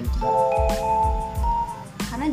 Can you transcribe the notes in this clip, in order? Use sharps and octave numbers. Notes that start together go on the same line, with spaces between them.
A4 C5 E5 G5 A5
G#5
A5
A#5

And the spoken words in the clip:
betul karena